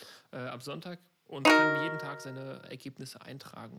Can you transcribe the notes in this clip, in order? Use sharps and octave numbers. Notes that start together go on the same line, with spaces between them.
D#4 F#4 A#4